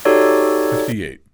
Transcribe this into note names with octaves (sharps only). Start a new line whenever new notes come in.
D#4 F#4 G4 A4 C#5 D5